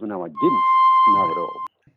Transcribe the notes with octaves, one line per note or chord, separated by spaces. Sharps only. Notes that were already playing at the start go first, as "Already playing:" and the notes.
C6